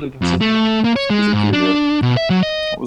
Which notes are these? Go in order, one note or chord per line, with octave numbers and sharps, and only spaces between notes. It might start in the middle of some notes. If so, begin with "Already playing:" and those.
F2
A3
A#3
C#5
G#3
G#2
D4
B2
E5
F#3
D#5